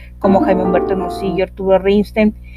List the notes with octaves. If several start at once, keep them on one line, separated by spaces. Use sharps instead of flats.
F#4
A#2 F4
D#4
A4
G4
F#4
F4
E3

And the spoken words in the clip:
como Jaime Humberto Hermosillo, Arturo Rimstein,